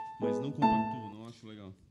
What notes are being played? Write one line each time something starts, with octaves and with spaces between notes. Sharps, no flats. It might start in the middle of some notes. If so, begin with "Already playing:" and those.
Already playing: A5
G#3 B3
A2 A5